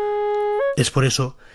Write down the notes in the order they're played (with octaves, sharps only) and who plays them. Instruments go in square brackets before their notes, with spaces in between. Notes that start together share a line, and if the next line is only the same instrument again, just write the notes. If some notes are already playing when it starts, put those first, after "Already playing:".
Already playing: [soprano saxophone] G#4
C#5